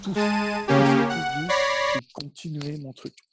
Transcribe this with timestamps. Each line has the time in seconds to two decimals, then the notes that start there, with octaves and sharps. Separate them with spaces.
0.15 G#3 A5 D#7
0.68 C#3 A#3 C#4 G4
1.09 F#5
1.49 C#5 D5 B5 A#6 C7